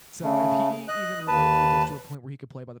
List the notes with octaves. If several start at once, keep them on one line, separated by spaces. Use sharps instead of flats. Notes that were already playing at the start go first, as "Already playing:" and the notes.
C#3 A3
D#5 F#6
D#2 B4 A5